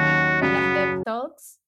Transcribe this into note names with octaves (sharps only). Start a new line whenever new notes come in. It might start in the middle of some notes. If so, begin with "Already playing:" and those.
Already playing: D#2 D#3 F#3 C#4 F#4
F#2 C#3 F#3 B3